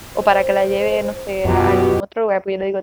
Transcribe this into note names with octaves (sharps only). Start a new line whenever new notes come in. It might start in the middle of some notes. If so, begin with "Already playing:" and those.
C5
F#2 B2 F#3 F4 G4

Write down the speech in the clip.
o para que la lleve, no sé, a algún otro lugar, pues yo le digo,